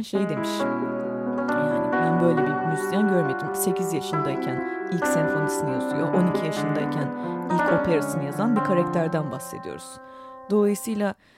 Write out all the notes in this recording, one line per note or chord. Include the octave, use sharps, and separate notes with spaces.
G#3
E4
B2 C#4
G#3
B2
B3
C#4
B2 D4
E4
B3 F#4
B2
G3 F#4
G3
G3
G3
F4
G3
G3
G3
G3 E4
C4
F4
G3
C4 D4
G3
G3
C4
D3
G#3
G#3
D3
B3
B3
F3
B3 D#4
D4
G#3 C#4
D3
F3
D3
D3 C4
F3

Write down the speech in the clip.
şey demiş. Yani ben böyle bir müzisyen görmedim. 8 yaşındayken ilk senfonisini yazıyor. 12 yaşındayken ilk operasını yazan bir karakterden bahsediyoruz. Dolayısıyla